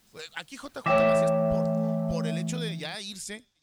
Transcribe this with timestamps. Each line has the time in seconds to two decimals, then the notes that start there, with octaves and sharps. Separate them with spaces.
0.86 E3 A3 C#5 E5 G5 D6